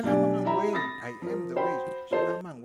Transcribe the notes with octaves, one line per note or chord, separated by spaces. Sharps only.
B1 G3 D4 D5 G#5
E4 G4 E5 A#5 B5
B5 D#6 A6 A#6
F3 A#4
F#4 C5 G5 B5
F4 A4 C5 D#5 A5